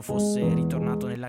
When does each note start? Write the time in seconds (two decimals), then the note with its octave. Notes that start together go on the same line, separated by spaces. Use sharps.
0.09 G#3
0.42 E2
0.75 G#3